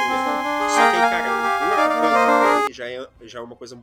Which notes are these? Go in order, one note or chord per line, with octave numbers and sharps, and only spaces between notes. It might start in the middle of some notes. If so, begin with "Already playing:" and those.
Already playing: G#5 C6
C4
D4
D4
G#4
A#3 G5 A#5
A#3
F5 G#5
A#3
G4
G4
G4
D#5
D#4 D5 F5
D5 F5
A#3
D5 F5
A#3 C5 D#5
D4 C5
G#4 A#4